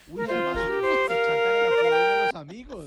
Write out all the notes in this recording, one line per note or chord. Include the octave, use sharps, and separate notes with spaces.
A#4
F4 C5
A#4
G4
C5
A#4 F5
C5
D5
F5
G5